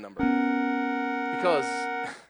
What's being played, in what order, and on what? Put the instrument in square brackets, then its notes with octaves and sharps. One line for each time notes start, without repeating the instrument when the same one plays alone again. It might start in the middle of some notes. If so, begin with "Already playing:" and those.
[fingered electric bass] B3 C#4 [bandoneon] A#4 F#5